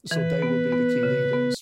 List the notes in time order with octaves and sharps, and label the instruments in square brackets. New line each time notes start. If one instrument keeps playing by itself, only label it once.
[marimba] E3 [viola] B4
[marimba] B3
B3
C#3
B3